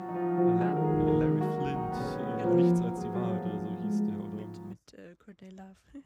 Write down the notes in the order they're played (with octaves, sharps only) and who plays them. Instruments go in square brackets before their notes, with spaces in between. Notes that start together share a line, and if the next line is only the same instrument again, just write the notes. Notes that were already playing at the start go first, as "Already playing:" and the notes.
Already playing: [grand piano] F3 F#3 F4 F#4
D#4
F3 F4
[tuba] F3 [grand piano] F#3 F#4
[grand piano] G#3 G#4
[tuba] D#3 [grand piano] A#4
[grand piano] G#3 G#4
A#3 A#4
G#3 G#4
F#3 F#4
D#3 D#4
B3
C#3 C#4
B3
[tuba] F3 [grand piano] A#3
[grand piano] B3
F#3 F#4
G#3 G#4
[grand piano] F3 F4 [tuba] F#3
[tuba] G#3